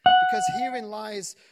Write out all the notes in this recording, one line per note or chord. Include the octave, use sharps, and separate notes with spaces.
F#5